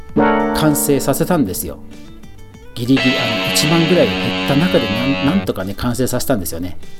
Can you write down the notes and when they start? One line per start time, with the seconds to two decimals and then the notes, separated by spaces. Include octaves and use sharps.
0.16 A3 D4 A4 A#4 C#5 F#5
2.97 F#2 E5